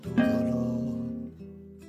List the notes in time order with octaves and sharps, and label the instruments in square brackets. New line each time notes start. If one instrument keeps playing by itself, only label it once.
[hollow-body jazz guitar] A#3 C4 D#5